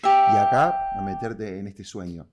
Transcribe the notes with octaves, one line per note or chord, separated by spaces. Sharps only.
G4 E5